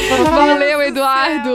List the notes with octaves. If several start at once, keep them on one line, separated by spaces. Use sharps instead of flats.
C4
B3
D#4
E4
D4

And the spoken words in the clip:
Valeu, Eduardo.